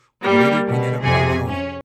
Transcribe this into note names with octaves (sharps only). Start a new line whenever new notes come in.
G3 A#3
B2
F2 C3 G#4 G#5
C#4